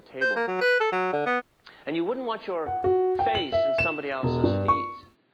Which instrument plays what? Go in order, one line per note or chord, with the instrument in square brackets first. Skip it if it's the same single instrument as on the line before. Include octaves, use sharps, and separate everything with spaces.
[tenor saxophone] C5
A#3
F#3
B4
A4
F#3
D3
B3
[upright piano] F#5
F#4
G5
F#7
E5
E7
E1
G2
C#6